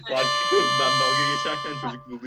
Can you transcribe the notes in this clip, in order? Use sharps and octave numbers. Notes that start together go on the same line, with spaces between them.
D5 C6